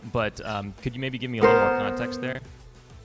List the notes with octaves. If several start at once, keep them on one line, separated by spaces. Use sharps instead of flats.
B3 A#4 C5